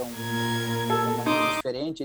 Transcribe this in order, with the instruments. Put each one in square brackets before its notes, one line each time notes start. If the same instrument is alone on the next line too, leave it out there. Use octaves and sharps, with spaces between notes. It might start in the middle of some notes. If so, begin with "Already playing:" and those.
[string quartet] A#2 A#4 G#6
[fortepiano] A4
[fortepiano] D#4 [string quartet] C6 D6 D#6